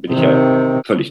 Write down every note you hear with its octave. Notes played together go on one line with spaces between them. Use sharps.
C3 D#3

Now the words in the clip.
bin ich ja völlig